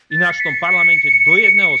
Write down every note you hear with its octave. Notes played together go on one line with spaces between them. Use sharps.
A6
C#7
B6
C#7